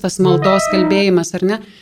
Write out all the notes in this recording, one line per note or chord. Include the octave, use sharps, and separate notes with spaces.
D3
D#5 E5 D#6
G3 D#4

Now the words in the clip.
tas maldos kalbėjimas ar ne,